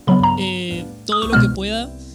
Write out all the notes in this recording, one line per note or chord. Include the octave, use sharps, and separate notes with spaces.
C#3 F#3 B3 B5
A#5
D#6
C#6
B2 G#3 B3 F6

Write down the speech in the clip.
eh, todo lo que pueda